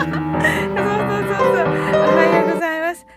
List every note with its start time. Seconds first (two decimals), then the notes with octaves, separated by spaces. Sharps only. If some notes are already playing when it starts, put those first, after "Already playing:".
Already playing: E2 D#3
0.11 D#3
0.33 E1
0.55 G3
0.78 C2
0.99 C2
1.22 G3
1.39 C5
1.43 G3 B4
1.65 D#2
1.88 G3
1.93 D#5
2.07 G3 C5
2.19 B4
2.32 F#3 A4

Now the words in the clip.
そうそうそうそう。おはようございます。